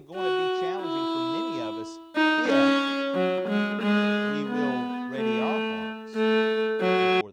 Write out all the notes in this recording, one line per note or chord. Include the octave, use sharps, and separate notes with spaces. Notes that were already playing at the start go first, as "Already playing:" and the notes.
F#4
E4
D#4
C#4
F#3
G#3
G#3
B3
A3
A3
F#3